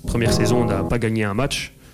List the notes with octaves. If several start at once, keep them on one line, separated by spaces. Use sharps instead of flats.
F#1
E2 B2 G#3